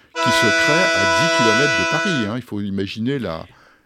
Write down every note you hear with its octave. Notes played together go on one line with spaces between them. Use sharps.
E4 B4 E5